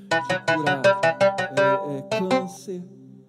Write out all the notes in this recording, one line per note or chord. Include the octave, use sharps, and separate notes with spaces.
E3
F#3
E3
F#3
G3
E3
G3
F#3
G3
A3
C4